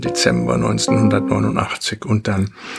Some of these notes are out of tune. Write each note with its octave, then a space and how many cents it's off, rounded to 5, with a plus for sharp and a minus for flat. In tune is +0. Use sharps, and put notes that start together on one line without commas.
D4 -30 F4 +0 B4 +20
G3 +0 C4 +30 A#4 +0